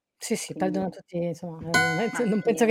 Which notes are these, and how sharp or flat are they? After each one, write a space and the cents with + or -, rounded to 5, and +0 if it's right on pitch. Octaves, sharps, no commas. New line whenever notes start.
F#5 +0 C6 -35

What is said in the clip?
Sì, sì, perdono tutti insomma, ehm, non è non penso sì.